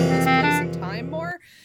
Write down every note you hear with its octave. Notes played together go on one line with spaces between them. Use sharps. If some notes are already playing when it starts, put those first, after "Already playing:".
Already playing: F2 C3 E3 A#3
C4
C4
D4